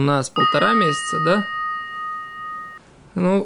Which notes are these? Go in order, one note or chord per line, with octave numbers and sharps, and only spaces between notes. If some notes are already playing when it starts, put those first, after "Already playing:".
D#6 A#6